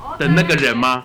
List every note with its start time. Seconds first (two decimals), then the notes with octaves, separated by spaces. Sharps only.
0.24 E3